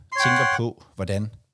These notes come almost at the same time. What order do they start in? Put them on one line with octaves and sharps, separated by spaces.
C6 C#5 G5 F#5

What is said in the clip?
tænker på, hvordan